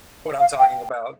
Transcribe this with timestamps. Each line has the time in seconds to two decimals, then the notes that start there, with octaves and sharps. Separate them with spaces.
0.40 F5
0.59 G5